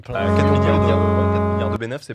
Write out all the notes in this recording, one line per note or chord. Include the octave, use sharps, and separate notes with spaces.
F#2 G#3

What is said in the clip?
Plein bah, les 4, fouilles, on peut milliards de, ouais, 4 milliards de bénéfices, c'est